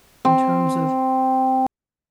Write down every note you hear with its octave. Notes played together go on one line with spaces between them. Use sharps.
C4